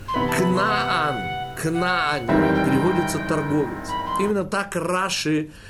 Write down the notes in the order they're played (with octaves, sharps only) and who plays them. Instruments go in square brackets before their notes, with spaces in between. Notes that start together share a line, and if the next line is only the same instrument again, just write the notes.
[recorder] C6
[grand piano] C3 E3 B3 E4 B4 [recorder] B5
[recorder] A5
B5
C6
F#5
F#5
[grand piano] F#1 E2 D#3 G3 C4 [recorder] E5
[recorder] G5
G5
G5
B5
C6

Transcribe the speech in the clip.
Кнаан, Кнаани, переводится торговец. Именно так Раши